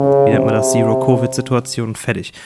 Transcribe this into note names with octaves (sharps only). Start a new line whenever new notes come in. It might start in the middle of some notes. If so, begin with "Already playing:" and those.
Already playing: C#3
C3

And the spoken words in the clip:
wie nennt man das, Zero-Covid-Situation fertig.